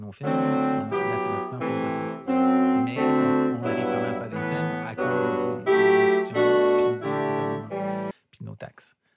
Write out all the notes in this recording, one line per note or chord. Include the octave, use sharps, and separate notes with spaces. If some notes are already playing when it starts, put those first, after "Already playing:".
D3 F#3 A3 C4
F#3 B3 E4 G4
C3 E3 A3 C4 E4
F#2 F#3 C4
D3 A3 C4 F#4
G2 F#3 B3 E4
A2 E3 B3
G2 F#3 B3 F#4
F#3 A3 E4 G4
B2 A3 D4 F#4
D3 A3 E4 G4
A2 E3 G3